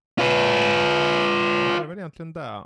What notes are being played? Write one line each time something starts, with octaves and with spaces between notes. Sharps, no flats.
F4 B4